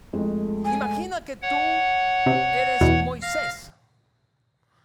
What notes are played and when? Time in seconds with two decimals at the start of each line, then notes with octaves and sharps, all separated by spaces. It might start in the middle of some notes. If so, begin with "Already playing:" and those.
0.13 F2 G#3 A3
0.65 G#5
1.42 C#5 F#5
2.26 C3
2.81 E2 B2
3.22 F5 F6 A#6